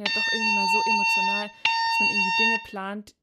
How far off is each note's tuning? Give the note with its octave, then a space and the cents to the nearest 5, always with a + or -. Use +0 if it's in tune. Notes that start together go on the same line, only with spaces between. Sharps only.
A#5 -45
A#5 -35